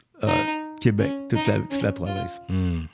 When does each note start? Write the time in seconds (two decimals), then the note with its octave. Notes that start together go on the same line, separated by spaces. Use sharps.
0.27 D#4
0.99 C#4
1.35 D#4
1.70 C#4
2.06 F4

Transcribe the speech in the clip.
uh, Quebec, toute la, toute la province.